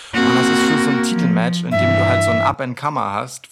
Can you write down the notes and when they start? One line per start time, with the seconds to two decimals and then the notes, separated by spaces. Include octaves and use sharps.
0.14 A#3 C4 F#4
1.11 F3
1.72 G2 E3 E5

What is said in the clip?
Und das ist für so ein Titelmatch, in dem du halt so einen Up-and-Comer hast,